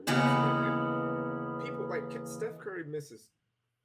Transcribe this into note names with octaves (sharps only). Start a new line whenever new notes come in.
D#2 C#3 E3 B3 F#5